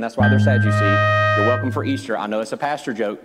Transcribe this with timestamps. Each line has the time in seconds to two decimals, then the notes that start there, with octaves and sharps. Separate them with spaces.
0.20 G#2 G6
0.67 D#5